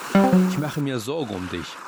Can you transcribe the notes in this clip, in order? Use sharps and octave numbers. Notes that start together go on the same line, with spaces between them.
G3
C4
F#3